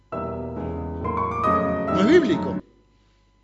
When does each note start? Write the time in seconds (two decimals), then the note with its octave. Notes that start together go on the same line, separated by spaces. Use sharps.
0.12 E2 B2 G3 A#3 E5 E6
0.56 E2 C#3 E3 G#3
1.00 A2 F#3 A#3 C6
1.17 C#6
1.31 D6
1.44 F2 C#3 F#3 A3 D#5 D#6
1.87 F#2 D#3 G3 E5 E6
2.32 F#2 D3 F#3 A3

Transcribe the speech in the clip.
No es bíblico.